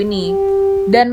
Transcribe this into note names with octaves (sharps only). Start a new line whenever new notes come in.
G4